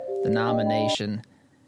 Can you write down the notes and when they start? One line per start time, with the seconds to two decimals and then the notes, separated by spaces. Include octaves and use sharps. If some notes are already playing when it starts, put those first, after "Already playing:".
Already playing: C5 D5 F5
0.08 G4
0.27 D5
0.46 D4 D#5 G5
0.66 D4 G5 B5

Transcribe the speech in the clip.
the nomination.